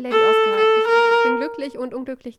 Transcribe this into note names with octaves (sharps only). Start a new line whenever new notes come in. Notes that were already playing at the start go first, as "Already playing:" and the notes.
A4
A4
A#4